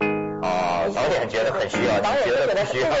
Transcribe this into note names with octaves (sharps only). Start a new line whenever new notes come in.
G#2 D#3 G#3 B3 G#4
G#2 F3 A#3 D4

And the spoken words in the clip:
哦，导演觉得很需要，导演觉得这个是